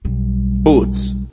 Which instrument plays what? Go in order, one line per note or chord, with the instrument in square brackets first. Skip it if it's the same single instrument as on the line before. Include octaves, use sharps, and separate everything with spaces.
[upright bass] B1 G3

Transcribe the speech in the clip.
boat